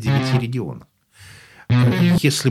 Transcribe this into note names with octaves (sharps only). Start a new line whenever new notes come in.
C#3
C3
B2
F#3
F3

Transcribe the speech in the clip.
девяти регионах. Э, если